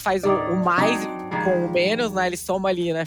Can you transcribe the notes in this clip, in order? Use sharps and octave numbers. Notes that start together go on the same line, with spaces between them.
A2 D#3 D5
F#3 C4 D4 D#4 D5
D#3 F3 G3 G#3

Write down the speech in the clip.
faz o, o mais com o menos, né? Ele soma ali, né?